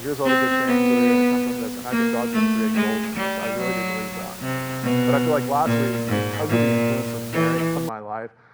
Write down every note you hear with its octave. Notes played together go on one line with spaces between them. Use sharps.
C4
B3
A#3
A3
G#3
G3
F#3
C3
B2
A#2
G#2
A#2
E3